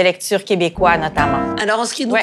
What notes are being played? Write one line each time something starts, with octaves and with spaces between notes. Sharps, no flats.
F#2 G3 A#3
A#1 G2 A#2 C4 E4 F5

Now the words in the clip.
lecture québécois notamment. Alors, en ce qui nous Ouais.